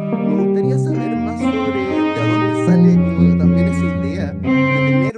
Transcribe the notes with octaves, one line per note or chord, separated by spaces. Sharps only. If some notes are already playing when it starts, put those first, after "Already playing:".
Already playing: D#3 G3 D#5
A#3
G4
C3
A#3 D#4
F2
C4 C#4
G2
D#4 G#4
A#2
G4
F3
F2 C#4
F2
F2 C#4
F2
G2
G2
C#3 C4
C#3